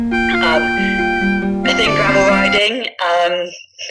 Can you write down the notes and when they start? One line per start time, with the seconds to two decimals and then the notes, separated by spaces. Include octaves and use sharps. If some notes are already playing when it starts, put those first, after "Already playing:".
Already playing: A#3
0.11 F4 G5
0.33 F4 F5
0.55 F4 G5
0.77 G3
0.98 F4
1.21 G3
1.42 G3
1.64 C4 F5
1.86 D3 D5
2.07 C4 C5
2.29 G3 F5